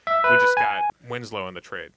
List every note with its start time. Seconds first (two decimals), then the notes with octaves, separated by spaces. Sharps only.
0.07 E5
0.24 B4
0.57 G#5